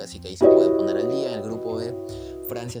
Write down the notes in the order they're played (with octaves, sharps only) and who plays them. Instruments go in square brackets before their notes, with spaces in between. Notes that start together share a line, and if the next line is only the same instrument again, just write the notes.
[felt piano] E4 F#4 G4 B4 C#5 D#5